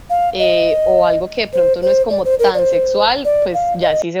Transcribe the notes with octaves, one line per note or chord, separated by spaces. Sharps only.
F5
D#5
C5
C5
D5
C5
A#4
D5
C5
D5
F5
D#5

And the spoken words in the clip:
eh, o algo que de pronto no es como tan sexual, pues ya sí se